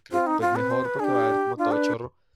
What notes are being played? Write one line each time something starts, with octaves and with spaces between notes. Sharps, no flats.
C4 F4
D#4
C4 F4
B4
C5
B4
D4 G4 G#4
D4 F4
B4